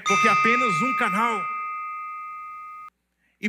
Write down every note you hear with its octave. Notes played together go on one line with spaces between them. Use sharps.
D#6 C7 D7 E7